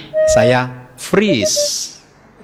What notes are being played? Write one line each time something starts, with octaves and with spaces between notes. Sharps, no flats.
D#5
D5
D#5
D5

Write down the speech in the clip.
Saya freeze